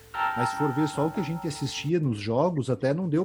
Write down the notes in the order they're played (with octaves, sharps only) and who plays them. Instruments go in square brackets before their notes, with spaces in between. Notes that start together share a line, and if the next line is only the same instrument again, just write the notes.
[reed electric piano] G5 A5 A#5 E6 F6